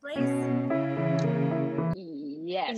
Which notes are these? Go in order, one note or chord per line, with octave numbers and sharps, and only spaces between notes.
B2 C#4
C#4
C#3 E4
E3
A#3
E4
E3